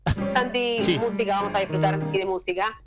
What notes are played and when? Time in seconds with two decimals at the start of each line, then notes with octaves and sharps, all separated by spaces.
0.16 C#3 F3 G3 C4 G4 C#5
0.77 C#2 C#3 G3 G#3
1.08 G3
1.39 G1 G2 F3 G#3
1.69 D#3
2.00 C#3 G3 A#3